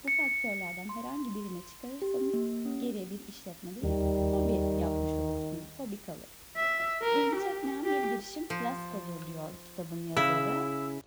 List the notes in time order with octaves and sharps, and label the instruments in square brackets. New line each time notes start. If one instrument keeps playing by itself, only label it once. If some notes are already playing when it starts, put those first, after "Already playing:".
[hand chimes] C#7
C6
G4
A#3
C#4
[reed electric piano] D#2 [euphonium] D#3 [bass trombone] G3
[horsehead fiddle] E5
A#4
G4
G4
[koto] F3
[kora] C#3 [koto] E4 [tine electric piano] E6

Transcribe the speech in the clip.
Bu faktörlerden herhangi birine çıkarırsanız geriye bir işletme değil, hobi yapmış olursunuz. Hobi kalır. İlgi çekmeyen bir girişim fiyaskodur diyor kitabın yazarı